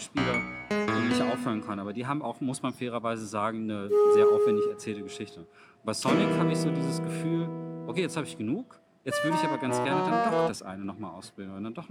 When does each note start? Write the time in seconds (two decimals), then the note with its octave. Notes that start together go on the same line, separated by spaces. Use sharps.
0.17 B1
0.34 C#7
0.71 G#3
0.88 A2
1.11 B3
3.90 G#4
6.07 E3 G3 A#3 B3 D#4 E4
9.11 D5
9.30 D#4
9.68 B2
9.90 F#3
10.10 A#3
10.30 E3